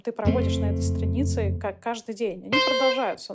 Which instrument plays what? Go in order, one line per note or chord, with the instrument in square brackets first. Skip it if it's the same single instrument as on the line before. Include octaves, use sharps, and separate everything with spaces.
[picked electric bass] F#1 F2 A3 C4
[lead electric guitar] C5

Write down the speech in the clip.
ты проводишь на этой странице как каждый день. Они продолжаются.